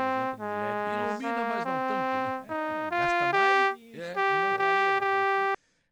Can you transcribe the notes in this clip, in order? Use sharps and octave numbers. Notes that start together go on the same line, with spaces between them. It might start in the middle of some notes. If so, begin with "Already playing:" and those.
Already playing: C4
G#3
A#3
C4
D#4
F4
G4
G4
G4
G4